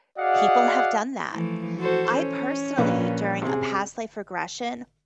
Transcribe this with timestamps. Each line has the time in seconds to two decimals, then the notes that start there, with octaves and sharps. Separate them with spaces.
0.19 F#4 G#4 D5 D#5 F5 F#5
1.31 E3 F3 A3
1.79 F#4 A4 C5
2.14 C#4
2.78 A#1 A#3 B4
3.42 C3 G#4